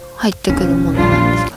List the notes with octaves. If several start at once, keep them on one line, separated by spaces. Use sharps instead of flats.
E1 D#2 C#4
A#1 G3 D4 F4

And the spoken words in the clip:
入ってくるものなんですか？